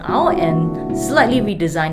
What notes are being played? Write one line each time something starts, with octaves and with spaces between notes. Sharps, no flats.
E3 G#3 C4 F#4
F4
E4 F#4
D3 F3 A#3 D4
B2 G3 C4 E4 F#4
C3 F3 A3 C#4